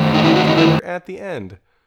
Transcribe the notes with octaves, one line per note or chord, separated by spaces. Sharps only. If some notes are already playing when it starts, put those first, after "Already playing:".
Already playing: D#3 A3
D#4
E4
F#4
D#4
E4